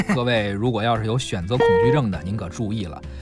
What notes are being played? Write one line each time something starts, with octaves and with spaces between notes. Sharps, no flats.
A#4